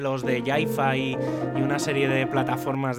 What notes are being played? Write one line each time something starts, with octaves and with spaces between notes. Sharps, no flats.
F3 A#3
C3 A3
C3 A#3
C4
C3 D4
D#4
C3 F4
D#4
F3 F4
D#4
F4
F3
D#4
F4
C3 D#4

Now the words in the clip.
los de Jaifa y, y una serie de plataformas